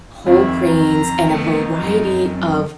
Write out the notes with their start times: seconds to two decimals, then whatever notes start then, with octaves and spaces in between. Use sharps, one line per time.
0.26 F2 D#3 E4
0.67 A#5
1.30 A3 B3 D#4
1.82 F#2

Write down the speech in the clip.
whole grains, and a variety of